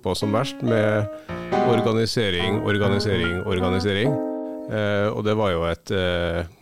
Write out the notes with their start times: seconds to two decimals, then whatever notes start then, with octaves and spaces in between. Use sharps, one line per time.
0.21 C#4
0.67 D#4
1.29 A#1
1.52 B2 G3 G#3 G4 F#5
2.39 A2
2.54 D#4
2.69 F#6
2.84 A#2
2.97 G#3
3.12 A#2
3.24 F6
3.46 A3
3.60 B3
4.04 C4 D#4 A4